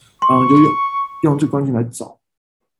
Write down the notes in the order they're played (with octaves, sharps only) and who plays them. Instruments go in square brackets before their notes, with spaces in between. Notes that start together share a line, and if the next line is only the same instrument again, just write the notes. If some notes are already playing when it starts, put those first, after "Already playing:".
[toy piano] C6 [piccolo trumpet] C#6